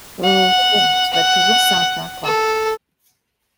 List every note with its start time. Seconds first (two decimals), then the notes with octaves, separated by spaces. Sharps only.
0.24 F#5
1.12 F#5
2.24 A4